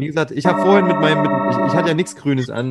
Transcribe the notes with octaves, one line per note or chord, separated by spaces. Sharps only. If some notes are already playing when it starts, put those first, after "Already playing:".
G3 D4 C#5 E5 A#5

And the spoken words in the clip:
wie gesagt, ich habe vorhin mit meinem, mit, ich, ich hatte ja nichts Grünes an,